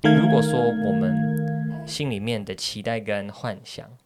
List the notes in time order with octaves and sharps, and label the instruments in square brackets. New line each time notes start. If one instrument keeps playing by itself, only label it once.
[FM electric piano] D#3 A3 A#4 F5 G#6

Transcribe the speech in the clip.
如果说我们心里面的期待跟幻想